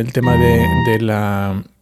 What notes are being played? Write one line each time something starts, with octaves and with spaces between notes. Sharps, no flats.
E2 E3 G3 A#5
A#5